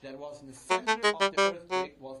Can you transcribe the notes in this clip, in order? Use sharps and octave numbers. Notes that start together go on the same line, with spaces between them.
F#3
A3
G#3
G3
G3
F#3